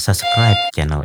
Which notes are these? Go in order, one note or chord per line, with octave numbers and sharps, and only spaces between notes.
F5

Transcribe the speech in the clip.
subscribe channel